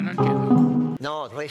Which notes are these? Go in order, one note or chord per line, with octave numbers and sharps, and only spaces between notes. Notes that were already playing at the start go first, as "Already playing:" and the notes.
Already playing: C3 G3
C3 G3 C4 G#4
D#3 B3